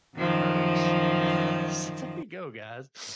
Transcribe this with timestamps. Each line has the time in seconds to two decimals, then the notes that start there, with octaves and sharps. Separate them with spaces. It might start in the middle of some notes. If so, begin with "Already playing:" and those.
0.17 F#2 D#3 F3